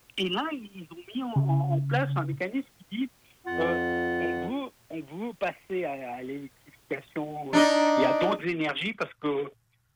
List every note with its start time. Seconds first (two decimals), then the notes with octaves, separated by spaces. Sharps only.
1.36 C#3
3.46 F2 F4 F#5
7.53 D4 D#4 D#5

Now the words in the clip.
et là, ils ont mis en, place un mécanisme qui dit euh, on veut on veut passer à, à l'électrification euh, et à d'autres énergies parce que